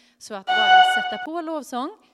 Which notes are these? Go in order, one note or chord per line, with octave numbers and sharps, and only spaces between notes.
F#5